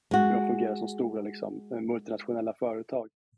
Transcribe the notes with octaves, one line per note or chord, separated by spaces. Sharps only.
G#3 F#4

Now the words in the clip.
Mm. Hur de fungerar som stora liksom, eh, multinationella företag.